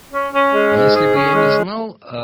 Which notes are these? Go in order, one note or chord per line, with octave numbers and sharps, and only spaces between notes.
C#4
C#4
G#3
G#2
G#4
C#4
G#3